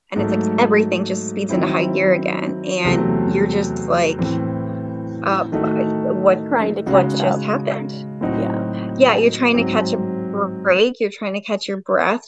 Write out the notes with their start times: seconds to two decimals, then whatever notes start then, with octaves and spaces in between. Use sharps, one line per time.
0.16 G#2 F#3 A3
1.50 D#3 F#3 C4 E4
2.84 E2 C3 F#3 A3 C4
4.19 A2 E3 C4
5.52 D#3 A3 D#4 F#4
6.86 C#3 G#3 D#4 F#4
8.21 A2 F#3 C4 D#4 F#4
9.54 G#2 F#3 C4